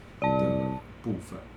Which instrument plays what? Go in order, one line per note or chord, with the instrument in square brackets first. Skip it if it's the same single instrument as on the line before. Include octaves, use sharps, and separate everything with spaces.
[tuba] C2 [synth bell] D5 A5